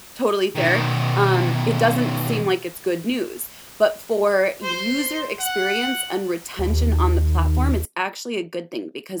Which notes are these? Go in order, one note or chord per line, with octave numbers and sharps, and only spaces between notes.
B2 D#3
C5
F#5
D#2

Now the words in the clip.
Totally fair. Um, it doesn't seem like it's good news. But for user experience and retention on the platform, it's actually a good thing because